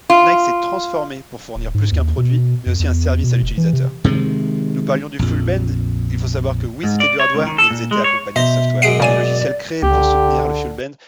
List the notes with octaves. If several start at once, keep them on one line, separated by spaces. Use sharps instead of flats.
F4
D1
G#2
D#2
B2
F2
E2
B2
F1
E3
C3
C3 D#3 G#3
A#1 F2
G#2
D5
C#5
C#2
D#3
A4
A#2
G#3
C#5
B2 C5 D#5 E5 A#5 C6
F#2 G#3 F#5 C7 D7
C#3 D5 G#5 D#7
C#2 D3 G4